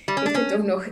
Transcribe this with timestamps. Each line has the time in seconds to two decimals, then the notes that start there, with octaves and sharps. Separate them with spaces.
0.08 G3
0.17 C#4
0.26 D4
0.35 C#4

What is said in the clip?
heeft hij toch nog